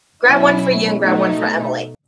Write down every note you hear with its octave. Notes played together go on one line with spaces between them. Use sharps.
B2 F#3 C#4 E4
B2 A3 D#4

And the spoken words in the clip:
Grab one for you and grab one for Emily.